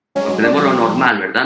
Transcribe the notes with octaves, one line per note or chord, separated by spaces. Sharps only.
F#3 G#3 C#4
D4
F3 G3